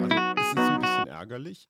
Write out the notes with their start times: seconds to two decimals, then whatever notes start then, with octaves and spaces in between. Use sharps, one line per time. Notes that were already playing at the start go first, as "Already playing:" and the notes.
Already playing: F#3 B3 D#4
0.11 E4
0.17 F#4
0.37 G#4
0.57 F#3 B3 D#4 F#4
0.83 F#4